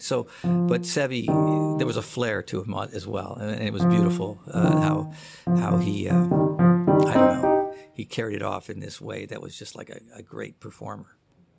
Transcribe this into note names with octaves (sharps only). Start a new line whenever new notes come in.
F3
D#3 G3
F3
F3
D#3
F3
F3
F3
D#3 G3
F3
D#3 G3
C4 D#4
D#4 G4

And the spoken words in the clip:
So, but Seve, there was a flair to him as well, and it was beautiful uh, how how he, uh, I don't know, he carried it off in this way that was just like a, a great performer.